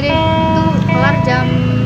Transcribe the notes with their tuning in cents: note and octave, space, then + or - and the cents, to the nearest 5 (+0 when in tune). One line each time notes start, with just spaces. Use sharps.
E4 -45
E4 -10